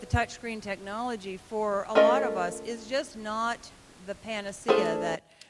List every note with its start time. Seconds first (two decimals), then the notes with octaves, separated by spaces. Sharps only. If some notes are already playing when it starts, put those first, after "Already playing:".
Already playing: B3
1.95 A3 C#4 F4 A#4 D#5
4.68 A3 D4 F4 G#4 C5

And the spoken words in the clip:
the touchscreen technology for a lot of us is just not the panacea that,